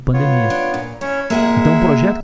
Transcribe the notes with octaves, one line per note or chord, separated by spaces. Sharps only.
B3 F4 C#5
D4
A#2
C#4 E4 C#5
F2 G#3 A#3 G#4 E5 F#5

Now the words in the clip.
pandemia. Então, um projeto que